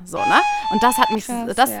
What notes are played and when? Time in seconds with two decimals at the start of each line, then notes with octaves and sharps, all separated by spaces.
0.18 G#5
0.65 A5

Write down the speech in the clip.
So, ne? Und das hat mich, Krass, das ja.